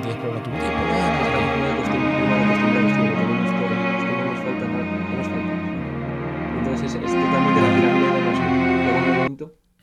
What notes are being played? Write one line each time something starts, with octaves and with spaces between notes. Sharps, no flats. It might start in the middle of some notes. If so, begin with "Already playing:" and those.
Already playing: C3 D#3 A#3
D#2 D#3 A#3 C#4 G#4
F2 C#3 G#3 D#4
A#2 F#3 C#4
F#2 F3 G#3 D#4
D#2 C#3 F3 A#3
F3 G#3 C4 F4
F2 C3 F3 C4 F#4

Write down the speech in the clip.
tienes problemas. Tú no tienes problemas de nada. Estamos Muy, muy mal acostumbrados, tío. Lo tenemos todo. Es que no nos falta nada. ¿Qué nos falta? ¿Sabes? Y entonces es, totalmente la pirámide de Maslow. Llega un momento